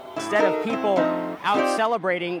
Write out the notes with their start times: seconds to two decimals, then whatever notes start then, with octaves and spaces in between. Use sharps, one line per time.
0.16 A2 E4
0.39 D#4 F#4 A4 A#4
0.70 C4 E4
0.96 F3 A3 C4 D#4
1.54 C4 D#4 F4 G4 C5 D5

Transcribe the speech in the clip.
Instead of people out celebrating.